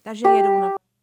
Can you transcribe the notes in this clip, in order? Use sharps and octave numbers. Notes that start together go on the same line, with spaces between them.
G4